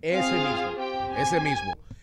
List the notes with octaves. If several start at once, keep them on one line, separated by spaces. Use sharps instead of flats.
C4 F4 G#4 F5
C4 G4 G5
G#5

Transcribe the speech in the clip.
ese mismo, ese mismo.